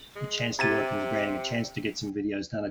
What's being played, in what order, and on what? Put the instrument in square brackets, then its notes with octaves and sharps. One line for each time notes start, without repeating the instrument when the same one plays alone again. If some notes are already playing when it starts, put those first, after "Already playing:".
[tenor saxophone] G#3
[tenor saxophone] C3 [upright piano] G4 G5 A#5 [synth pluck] G#6 A6 D#7